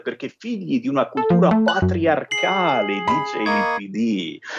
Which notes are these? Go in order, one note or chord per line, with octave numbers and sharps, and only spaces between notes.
A4
F3
A3
F#6
F#2
G#4 C7 F#7
B5
A#3 D#5 C#6 D#6 G#6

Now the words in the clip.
perché figli di una cultura patriarcale, dice il PD,